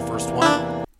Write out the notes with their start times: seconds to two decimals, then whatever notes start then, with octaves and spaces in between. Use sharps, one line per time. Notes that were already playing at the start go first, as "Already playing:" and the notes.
Already playing: E2 C3 E3 A#3
0.42 E4
0.46 D4